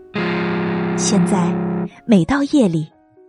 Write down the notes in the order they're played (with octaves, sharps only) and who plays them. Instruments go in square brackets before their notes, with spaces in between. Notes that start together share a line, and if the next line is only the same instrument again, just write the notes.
[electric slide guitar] F3 G#3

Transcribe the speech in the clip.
现在，每到夜里，